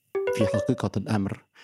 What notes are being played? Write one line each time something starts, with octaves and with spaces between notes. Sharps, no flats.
G4
B4
C#5
D5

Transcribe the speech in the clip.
في حقيقة الأمر